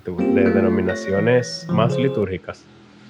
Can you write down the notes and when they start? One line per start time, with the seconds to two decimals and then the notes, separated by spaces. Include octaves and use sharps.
0.18 G3 A#3 C4 C#4 F4 G4
0.46 A3 F4
0.89 C#5 F#6 A#6
1.18 E3
1.69 C#3 F3
1.90 G#4 C5